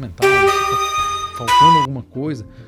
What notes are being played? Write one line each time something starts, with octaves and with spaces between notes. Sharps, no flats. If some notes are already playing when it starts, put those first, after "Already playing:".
G4
D#6
B5